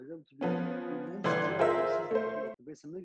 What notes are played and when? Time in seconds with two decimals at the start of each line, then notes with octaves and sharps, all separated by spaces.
0.41 F3 B3 C#4
1.24 G1 E3 D5 C6 F#6 G#6
1.59 F4 G#4 A#4 C5 E5
2.11 A3 C5